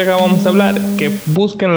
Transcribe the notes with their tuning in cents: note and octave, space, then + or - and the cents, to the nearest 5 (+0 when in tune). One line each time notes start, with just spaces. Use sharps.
G3 +45